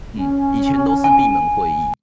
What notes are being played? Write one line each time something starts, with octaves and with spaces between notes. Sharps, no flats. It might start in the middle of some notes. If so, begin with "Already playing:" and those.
C#4
G#5